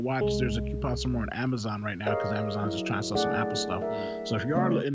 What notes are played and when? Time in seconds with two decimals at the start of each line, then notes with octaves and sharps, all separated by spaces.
0.21 C2 G#3
2.06 G4 G#4 A#4 C#5 D#5 F5
2.62 F#3 E4
3.15 A3 D4 G#4 A4 D5 F#5
3.81 A#4 E5
4.55 C#3 G3 A3 C4 C#5 D5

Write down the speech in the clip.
Watch. There's a coupon somewhere on Amazon right now because Amazon's just trying to sell some Apple stuff. Hmm. So if you are in